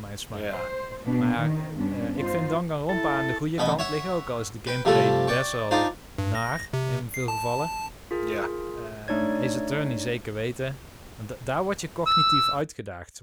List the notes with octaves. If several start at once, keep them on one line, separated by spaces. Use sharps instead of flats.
C5
B2 B3 D4
D#3
G2 B3 C#4 D4
G2 D#4 F4 C5
E4 A4
A1 B2 D#5 B5
C#5 E5 F#5
B4 G5
C3 F3 G3 A3 A4
D5 G5 C#6
D4 D#4 F4 C5 D5
G2
A#6
C3
C7
A5
F4 G#4 A#4
A3 D4 D#4 C#5 D5 G#6
E6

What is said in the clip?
mijn smaak. ja. Maar eh, eh, ik vind Danganronpa aan de goede kant liggen. Ook al is de gameplay best wel naar in veel gevallen. Ja. Ehm Ace Attorney zeker weten. Daar word je cognitief uitgedaagd.